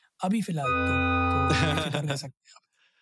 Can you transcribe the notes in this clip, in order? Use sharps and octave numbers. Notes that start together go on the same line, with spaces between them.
F2 B4 D#6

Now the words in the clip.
अभी फ़िलहाल तो तो कर सकते हैं